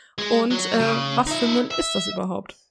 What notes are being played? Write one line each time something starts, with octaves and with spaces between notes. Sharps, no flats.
G#3
F#3
C#3
D#4 E5
E5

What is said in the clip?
Und äh, was für Müll ist das überhaupt?